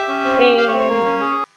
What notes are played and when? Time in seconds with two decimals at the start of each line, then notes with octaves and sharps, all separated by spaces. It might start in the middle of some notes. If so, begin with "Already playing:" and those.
Already playing: G4 E5
0.08 C#4
0.24 C4
0.40 G4
0.57 G4 F5
0.68 C#5
0.73 C4
0.79 C#5
0.88 A#3
1.05 C#4
1.21 G#4